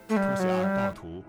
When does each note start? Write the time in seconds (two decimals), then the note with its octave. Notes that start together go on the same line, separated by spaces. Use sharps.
0.09 A3
0.17 G3
0.40 F#3
0.63 G3